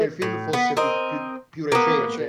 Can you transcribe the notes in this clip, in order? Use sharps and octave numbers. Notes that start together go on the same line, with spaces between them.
A2
B3
C4 A#4 D#5
A#3 B3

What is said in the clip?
che il film fosse più, più, più recente.